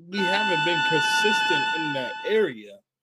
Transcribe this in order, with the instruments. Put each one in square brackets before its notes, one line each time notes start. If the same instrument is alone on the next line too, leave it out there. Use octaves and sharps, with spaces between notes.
[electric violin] A5 F#6